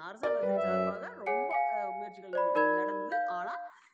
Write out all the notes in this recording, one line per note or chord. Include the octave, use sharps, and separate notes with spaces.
A#4 D5
G3 B4
F#2 E5
G#4 C#5 F#5 G#5 C#7
F5 G#5 C#7
C5 D5 B5
D#4 A#4 D5 B5 G#6
F5 G6